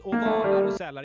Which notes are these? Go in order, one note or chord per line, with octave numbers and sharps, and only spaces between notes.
A#3
A3
G3